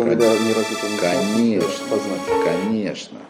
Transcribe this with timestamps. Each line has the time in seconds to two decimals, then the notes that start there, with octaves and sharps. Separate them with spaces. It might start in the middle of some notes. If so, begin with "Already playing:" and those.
0.20 E5 A5 D6
1.60 C#4 C#6
2.27 A4 A#4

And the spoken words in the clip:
он кон... не развит, он не конечно, познать. Конечно,